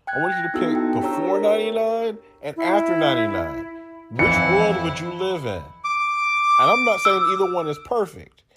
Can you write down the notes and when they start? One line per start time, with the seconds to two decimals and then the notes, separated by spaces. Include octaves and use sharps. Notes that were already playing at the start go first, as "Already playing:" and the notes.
0.07 G5 F#6 G#6
0.32 A#6
0.54 B3 D#4 E4 F#4 A4 E6
0.75 G5
1.01 D4 G4 C#5 A#5 E6
1.27 A#4
2.56 E4
4.19 F2 E3 E4 C#7
5.84 D6
7.05 E6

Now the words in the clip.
I want you to pick before 99 and after 99 which world would you live in? And I'm not saying either one is perfect.